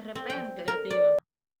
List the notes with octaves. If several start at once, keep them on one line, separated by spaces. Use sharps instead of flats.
C4
G5
A#4
D5